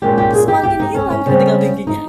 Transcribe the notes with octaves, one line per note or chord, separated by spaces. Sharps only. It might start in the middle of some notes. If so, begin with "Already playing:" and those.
A#2 G#3 C#4 G4
G4
G#4
G4
G4
D#4
C#4
C#4
C#3 G3 C4
D#4